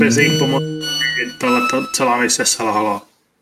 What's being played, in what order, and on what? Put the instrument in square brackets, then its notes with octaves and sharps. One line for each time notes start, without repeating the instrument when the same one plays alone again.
[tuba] D#3 [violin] F#6
[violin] F#6
E6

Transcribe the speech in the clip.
bez jejich pomoci ta, ta celá mise selhala.